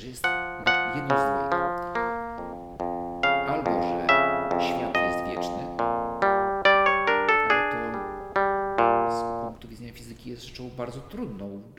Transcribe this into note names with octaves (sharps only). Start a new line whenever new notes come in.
F3 F#5
F3 F#5
C#3
F3
A#3
F2
F2
C#3 F5
F2
C#3 E5
F2
F2 D#5
F2
A#2
G3
G3 D5
C#5
D4 A#4
A4
D4 G#4
G3
G3
A#2